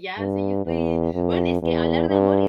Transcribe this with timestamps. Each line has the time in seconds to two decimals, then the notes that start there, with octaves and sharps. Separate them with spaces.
0.18 G2
0.66 E2
1.14 F2
1.62 E2
2.09 G2